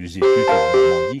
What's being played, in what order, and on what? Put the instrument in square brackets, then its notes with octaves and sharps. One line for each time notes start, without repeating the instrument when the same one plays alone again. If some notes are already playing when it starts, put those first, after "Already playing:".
[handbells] G4 [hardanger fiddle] C5
[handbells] A#4 F5 A5
G4